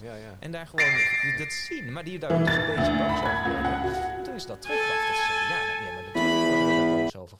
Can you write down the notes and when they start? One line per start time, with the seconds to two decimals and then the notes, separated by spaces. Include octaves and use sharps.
0.78 A6 A#6 C7 D7
2.30 E3
2.47 A6
2.78 D2
3.09 B5
3.26 G#6
3.45 C#2
3.65 F#5
3.84 F#4
4.67 A4 G#5
6.16 E2 B5